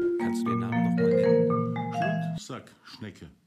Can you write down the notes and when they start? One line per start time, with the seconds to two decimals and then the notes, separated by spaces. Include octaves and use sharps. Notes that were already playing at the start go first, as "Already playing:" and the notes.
Already playing: F4
0.20 G3 A#3
0.46 A#2
0.72 F3 A#3
0.98 C#3 A#4
1.11 C5
1.24 E3 A#3 A#4
1.50 A#2
1.76 G#3
1.94 F5
2.02 E3 E5